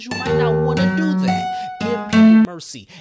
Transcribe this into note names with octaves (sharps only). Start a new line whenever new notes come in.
A5
D#2
F#3
F#5
G#3
A3